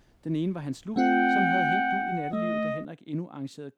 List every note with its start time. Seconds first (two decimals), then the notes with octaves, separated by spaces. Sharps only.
0.96 A3 C4 F4 F#5 G5
2.33 A3 D#5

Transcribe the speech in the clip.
Den ene var hans lugt, som havde hængt ud i nattelivet, da Henrik endnu arrangerede